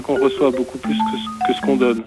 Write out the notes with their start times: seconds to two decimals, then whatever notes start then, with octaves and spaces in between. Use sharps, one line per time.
0.16 G4
0.37 F#4
0.53 C5
0.84 A3
1.00 A5
1.27 D#6
1.41 F#5
1.63 G#3
1.82 F6